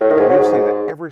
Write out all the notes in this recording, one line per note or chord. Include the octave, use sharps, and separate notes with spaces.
A2
D#3
G#2
F#3
G#2